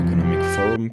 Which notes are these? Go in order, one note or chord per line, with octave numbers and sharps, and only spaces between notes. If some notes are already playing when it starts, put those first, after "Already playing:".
Already playing: F2 C3 F3
G4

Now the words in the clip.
Economic Forum,